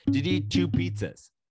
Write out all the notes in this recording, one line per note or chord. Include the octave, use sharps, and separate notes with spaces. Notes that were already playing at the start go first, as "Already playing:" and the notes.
G#2 C#4
G#2 D4
G#2 C#4
B3
G#2 C4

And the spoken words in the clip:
Did he eat two pizzas